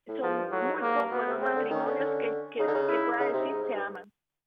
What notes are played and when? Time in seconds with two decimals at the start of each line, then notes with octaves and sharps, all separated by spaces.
0.08 A2
0.23 G#2 F3
0.38 G2
0.52 A2 F#3
0.62 G#2
0.72 G2
0.82 G#2 A#3
0.97 G2
1.11 B2 B3
1.27 C3
1.41 C#3 C4
1.56 D3
1.70 D#3 C#4
1.86 D3
2.00 D3
2.59 C#3 D#4
2.67 D3
2.75 C#3
2.89 E4
3.19 C#3 D#4
3.33 C3
3.49 G#2
3.63 G#2
3.73 G2